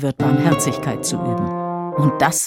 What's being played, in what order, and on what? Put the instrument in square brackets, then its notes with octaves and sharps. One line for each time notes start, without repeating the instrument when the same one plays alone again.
[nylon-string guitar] D3 [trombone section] G3 C4
[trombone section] D#2 G#2 C3 [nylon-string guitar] C#5
[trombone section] F3
C2 D#3 C5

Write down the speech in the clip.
wird, Barmherzigkeit zu üben. Und das